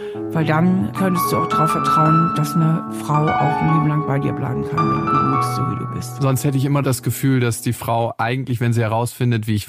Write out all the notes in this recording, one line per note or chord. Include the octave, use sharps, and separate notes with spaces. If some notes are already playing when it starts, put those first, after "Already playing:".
Already playing: G#3
A2
B2
A3
D3 D6
C#6
G#3
C#6
A3 E6
D6
C#3
E6
A3 E6
D3
A3
A2
A3 D6
F#5
C#3 G#5
A5
D3 C#6
G#3
D3
G#3
A2 D6
D6
G#3 E6
D6
B2 C#6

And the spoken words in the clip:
Weil dann könntest du auch darauf vertrauen, dass eine Frau auch ein Leben lang bei dir bleiben kann, wenn du genügst, so wie du bist. Sonst hätte ich immer das Gefühl, dass die Frau eigentlich, wenn sie herausfindet, wie ich